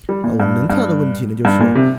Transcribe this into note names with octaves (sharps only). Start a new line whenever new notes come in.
G3
A#2
G2
G2
G2
A#2
C3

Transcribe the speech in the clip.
呃我们能看到的问题呢，就是